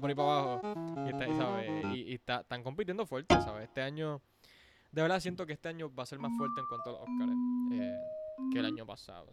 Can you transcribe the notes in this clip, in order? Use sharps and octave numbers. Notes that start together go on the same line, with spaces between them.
C#3
F#4
F#4
G#3
E3
C#3
C#3
D#3
G3
D#3
G2
D#4 F4 G#5
A#3
D6
E5
B3
D#5
C4
D#4